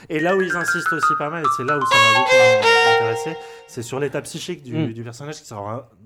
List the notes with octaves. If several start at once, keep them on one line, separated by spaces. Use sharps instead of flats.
A#6
A6
G#6
F6 G6
G#6
F6 G6
E6 F#6
D#6 F6
D6 E6
E6 F#6
C6
C#5 B5 C#6
G5 A5
C5
F#5 G#5
A#4
F#5
F5 G5